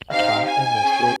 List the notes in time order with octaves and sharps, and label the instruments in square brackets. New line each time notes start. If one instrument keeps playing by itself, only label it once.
[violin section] C4 D#4 G4 F5
G#5
C#4 G#4